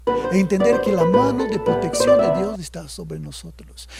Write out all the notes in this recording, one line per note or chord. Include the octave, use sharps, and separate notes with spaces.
D3 G3 B3 B4
C5
D3 G3 B3 D5
C5
C5
B4
A2 G3 B3 B4
A4
A4
A2 G3 B3 B4
D5
C5
D5
C3 E3 G3 B3 E5